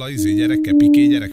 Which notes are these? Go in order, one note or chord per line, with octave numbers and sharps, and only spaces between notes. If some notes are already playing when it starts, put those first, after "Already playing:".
D#4
D4